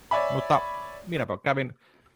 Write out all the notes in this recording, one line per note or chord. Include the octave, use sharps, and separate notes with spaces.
C#5 D5 E5 G#5 B5